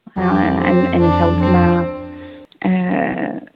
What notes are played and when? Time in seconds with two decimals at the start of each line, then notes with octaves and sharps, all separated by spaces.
0.17 F2 G4
0.59 C4
1.00 D4
1.42 C4